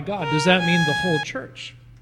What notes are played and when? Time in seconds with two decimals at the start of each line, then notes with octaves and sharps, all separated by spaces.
0.21 A#4
0.59 G#5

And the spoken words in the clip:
God? Does that mean the whole church?